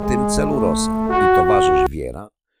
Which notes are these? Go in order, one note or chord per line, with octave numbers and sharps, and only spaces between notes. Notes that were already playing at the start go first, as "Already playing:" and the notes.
Already playing: G#3
A3
F#4
F#4